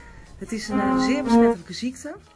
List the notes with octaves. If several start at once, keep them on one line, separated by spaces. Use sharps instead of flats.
G#3 C4
A#3